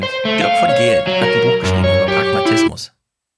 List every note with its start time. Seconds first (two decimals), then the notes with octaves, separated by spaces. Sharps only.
0.03 C5
0.25 A3
0.41 F5
0.69 C#5
1.07 F#3
1.23 A#4
1.64 F#2
1.84 C#5
2.08 G4
2.45 E4